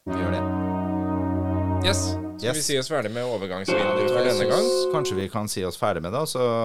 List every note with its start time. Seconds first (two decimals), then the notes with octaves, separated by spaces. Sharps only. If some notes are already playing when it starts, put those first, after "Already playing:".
0.06 F#2 D#4
3.68 F#4 C5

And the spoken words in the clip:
vi gjør det. Yes. Skal Yes. vi si oss ferdig med overgangsvinduet ja, for denne gang? Kanskje vi kan si oss ferdig med det, og så